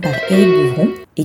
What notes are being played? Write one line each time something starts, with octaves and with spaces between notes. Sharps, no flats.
C5
E5
A#4
F#4